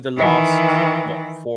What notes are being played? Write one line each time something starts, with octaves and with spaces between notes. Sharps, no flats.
D#3 E3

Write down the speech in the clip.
the last what four